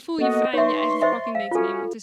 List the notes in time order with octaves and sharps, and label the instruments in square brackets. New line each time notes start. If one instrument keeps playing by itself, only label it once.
[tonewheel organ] A#3 B3 A4 [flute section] F#4 D#5
[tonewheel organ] D#4 B4 [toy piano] C#5 E5 [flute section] C6 C#6
[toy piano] C5 D#5 E5
[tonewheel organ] E5 [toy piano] F5
[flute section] C#4 [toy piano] F4 A4 [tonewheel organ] F#4